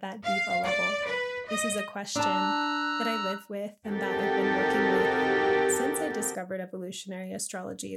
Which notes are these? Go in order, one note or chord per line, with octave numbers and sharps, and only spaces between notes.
F5
D5
B4
D#5
D4 A5 A#5 E6 F#6
C4 D#4 F#4 G4 A4 A#4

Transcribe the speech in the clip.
that deep a level. This is a question that I live with and that I've been working with since I discovered evolutionary astrology.